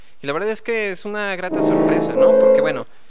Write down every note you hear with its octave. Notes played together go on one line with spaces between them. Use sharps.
D2 G2 C#3 E3 D#4
A3 C#4 B4 C5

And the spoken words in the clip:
y la verdad es que es una grata sorpresa, ¿no? Porque bueno,